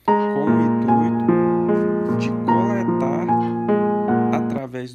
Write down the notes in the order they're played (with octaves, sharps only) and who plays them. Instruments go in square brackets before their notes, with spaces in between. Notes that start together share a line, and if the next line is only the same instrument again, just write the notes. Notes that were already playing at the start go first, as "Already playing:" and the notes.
[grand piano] G#3 A#5
A#2
A#2 G#5
F3
G#3
A#2
A#2 A#5
F3
A#2 G#5
G#3
A#2 F#5